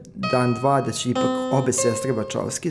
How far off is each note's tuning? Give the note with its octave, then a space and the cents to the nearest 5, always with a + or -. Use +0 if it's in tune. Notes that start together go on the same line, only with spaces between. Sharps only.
D#5 +30
C4 -30
C5 +35